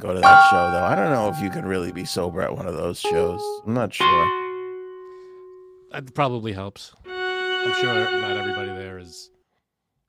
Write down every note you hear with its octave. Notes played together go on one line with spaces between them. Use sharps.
G5 C#6 F6
G#4
F#4 C6
F#4 F#5